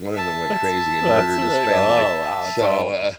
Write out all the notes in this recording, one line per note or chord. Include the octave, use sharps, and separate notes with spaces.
E5 A5